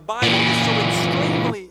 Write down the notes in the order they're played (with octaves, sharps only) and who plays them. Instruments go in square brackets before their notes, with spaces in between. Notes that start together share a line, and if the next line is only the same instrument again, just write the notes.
[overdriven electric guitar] A#2 E3